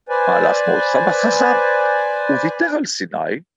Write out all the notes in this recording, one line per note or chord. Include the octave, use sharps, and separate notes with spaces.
B4 C5 D5 G#5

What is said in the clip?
מהלך מאוד חכם. הוא ויתר על סיני